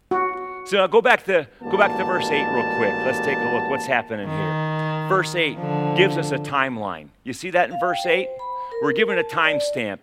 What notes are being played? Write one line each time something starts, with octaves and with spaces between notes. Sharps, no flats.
F#4
A1 G#2 G3 A#3 F#4 A5
D#3
D3 F3
F5
G5
C5
B5
A#4
A5
D5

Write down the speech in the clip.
So now go back to go back to verse 8 real quick. Let's take a look what's happening here. Verse 8 gives us a timeline. You see that in verse 8? We're given a timestamp.